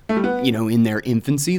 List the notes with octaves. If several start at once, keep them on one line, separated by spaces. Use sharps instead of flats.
A3
G3
B3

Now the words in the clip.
you know, in their infancy.